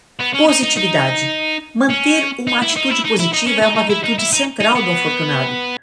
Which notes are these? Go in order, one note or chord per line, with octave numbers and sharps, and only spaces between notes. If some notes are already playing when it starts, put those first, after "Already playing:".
B3
C#4
D#4
D#4
D#4
C#4
D#4
E4
D#4
E4
D#4
E4
D#4
C#4
D#4
D#4
E4
D#4
E4
D#4
D#4
B3